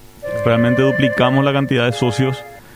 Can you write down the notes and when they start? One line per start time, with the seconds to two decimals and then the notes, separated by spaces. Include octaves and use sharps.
0.22 C5 D5
1.89 G#4 D5 F5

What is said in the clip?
Realmente duplicamos la cantidad de socios.